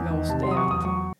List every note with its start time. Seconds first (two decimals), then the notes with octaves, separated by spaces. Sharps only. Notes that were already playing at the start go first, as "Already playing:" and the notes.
Already playing: E2
0.10 D#3
0.29 C3 A5
0.43 C6
0.48 F#3 D#6
0.57 C#6
0.66 E2 D#6
0.85 F#3 C#6